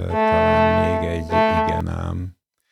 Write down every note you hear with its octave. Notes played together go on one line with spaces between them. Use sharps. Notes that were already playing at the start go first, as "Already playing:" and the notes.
A3
A3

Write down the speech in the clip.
talán még egy igen ám,